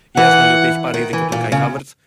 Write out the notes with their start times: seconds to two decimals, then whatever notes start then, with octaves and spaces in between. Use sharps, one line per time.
0.17 E3 F#5
0.94 D#3
1.13 E3
1.32 A#2
1.52 C#3